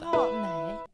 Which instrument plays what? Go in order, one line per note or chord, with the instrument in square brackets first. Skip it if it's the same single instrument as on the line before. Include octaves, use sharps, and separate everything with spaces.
[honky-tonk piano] E4 B4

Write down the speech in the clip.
Jaha, nej.